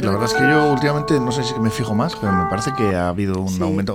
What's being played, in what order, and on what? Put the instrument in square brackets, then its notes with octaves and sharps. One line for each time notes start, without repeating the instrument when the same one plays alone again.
[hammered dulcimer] A3
F#5
G4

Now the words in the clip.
la verdad es que yo últimamente, no sé si me fijo más, pero me parece que ha habido un aumento.